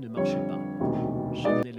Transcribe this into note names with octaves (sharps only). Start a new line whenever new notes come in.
F2 D3 G3 C#5
E1 D2 C3 D#3
B2 G#3 B3 D#4 D5